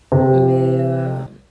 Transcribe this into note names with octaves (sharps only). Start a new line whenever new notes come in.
C3